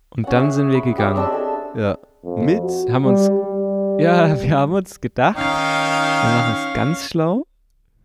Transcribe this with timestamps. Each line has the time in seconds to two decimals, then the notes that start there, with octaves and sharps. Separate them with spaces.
0.24 C#4 F#5
0.36 G#4 E5
0.75 B5
0.98 G4 G#4 C#5 E5
1.16 C4 D4 D#5 E6
1.32 G#4 A4
2.25 F2
2.63 F#4
3.04 G3
3.42 G3
5.35 D#3 C#4 D#4 F5 G5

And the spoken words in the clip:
Und dann sind wir gegangen. Ja. Mit? Haben uns, ja, wir haben uns gedacht, wir machen es ganz schlau